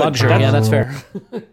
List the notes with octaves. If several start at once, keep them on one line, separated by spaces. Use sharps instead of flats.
A2